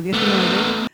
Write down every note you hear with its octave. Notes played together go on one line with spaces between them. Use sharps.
A3 B3